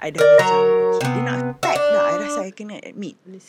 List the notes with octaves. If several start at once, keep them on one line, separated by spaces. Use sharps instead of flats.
A#4 D5
F#3 A#4 C#5 A#5
C3 B3
F#4 E5
D4